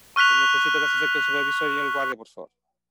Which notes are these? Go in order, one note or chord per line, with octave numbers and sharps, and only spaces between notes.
C#6 F6 F#6 B6 F7